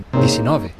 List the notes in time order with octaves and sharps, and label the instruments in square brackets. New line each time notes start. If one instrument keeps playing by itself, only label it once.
[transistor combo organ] C3 [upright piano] A#3 D#4 G#4 C#5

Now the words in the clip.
XIX.